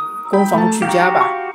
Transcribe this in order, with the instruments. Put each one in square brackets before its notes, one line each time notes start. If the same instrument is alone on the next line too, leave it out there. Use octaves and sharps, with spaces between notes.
[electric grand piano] G5 B5
A3 A5
[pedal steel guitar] F#4 G4 [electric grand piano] F5